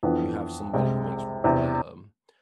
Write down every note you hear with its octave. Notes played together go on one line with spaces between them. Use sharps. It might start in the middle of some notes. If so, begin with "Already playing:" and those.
F2 E3 B3 D4
C2 C3 G#3
E2 C3 E3